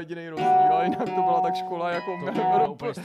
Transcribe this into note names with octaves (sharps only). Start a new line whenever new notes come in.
G3 G#3 A#3 F#4
F#3
D#5 G#5 B5
E3 F#3 E4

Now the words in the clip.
jediný rozdíl. A jinak to byla tak škola jako to rok,